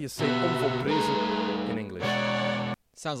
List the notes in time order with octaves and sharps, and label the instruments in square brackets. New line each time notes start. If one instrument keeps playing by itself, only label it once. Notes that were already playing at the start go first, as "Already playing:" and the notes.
[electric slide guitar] B2 G4 [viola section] B3 F#4 E5
[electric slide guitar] G3 D#4 A#5 [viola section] A3 G#4 B4
[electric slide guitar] B2 G#3 [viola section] C#5 D5 F#5